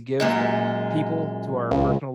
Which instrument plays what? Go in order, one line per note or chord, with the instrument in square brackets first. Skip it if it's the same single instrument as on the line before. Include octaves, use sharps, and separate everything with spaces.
[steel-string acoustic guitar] F#2 A#2 G#3
[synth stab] C#2